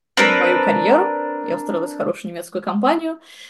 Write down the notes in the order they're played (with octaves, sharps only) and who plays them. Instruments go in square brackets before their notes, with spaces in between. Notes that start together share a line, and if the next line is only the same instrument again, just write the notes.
[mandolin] C4 D4 A#4 B4